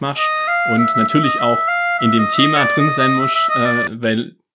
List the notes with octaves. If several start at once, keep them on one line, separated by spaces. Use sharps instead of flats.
D#5
F5
E5
E5
E5
D#5
E5
F5
E5
D#5
E5
D#5
C#5
D5
D#5
D#5
E5
E5
D#5
D5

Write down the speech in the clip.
machst und natürlich auch in dem Thema drin sein musst, äh, weil